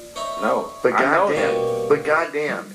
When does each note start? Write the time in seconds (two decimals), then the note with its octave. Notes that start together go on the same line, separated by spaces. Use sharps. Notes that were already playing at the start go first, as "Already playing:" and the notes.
0.16 C5 C#5 D#5 E5 A#5 B5
1.35 B2 G3 A#3 C#4 G4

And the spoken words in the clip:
No, But goddamn, but goddamn,